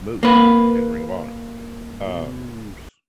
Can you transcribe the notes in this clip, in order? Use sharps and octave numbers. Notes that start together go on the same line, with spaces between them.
A#3 B4